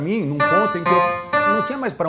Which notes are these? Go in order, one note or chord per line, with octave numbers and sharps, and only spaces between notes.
D4
F3
D4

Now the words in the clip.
mim num ponto em que eu não tinha mais para